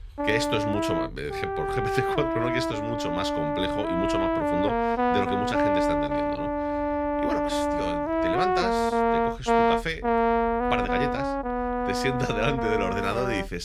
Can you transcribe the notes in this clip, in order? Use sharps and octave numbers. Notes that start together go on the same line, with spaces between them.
D4
E4
G4
E4
D4
E4
D4
A#3
B3
B3
D4
D4
D4
D4
E4
F#4
A#3
A#3
A#3
A#3
B3
B3
C#4
B3
A#3
A#3
G3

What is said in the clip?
que esto es mucho más, por GPT-4, ¿no? Que esto es mucho más complejo y mucho más profundo de lo que mucha gente está entendiendo, ¿no? Y bueno, pues, tío, te levantas, te coges tu café, par de galletas, te sientas delante del ordenador y dices...